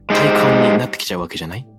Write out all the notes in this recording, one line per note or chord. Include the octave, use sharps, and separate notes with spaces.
G#3 D#4 G4 C5